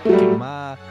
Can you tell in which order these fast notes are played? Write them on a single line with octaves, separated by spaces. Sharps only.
A3 F#3 G3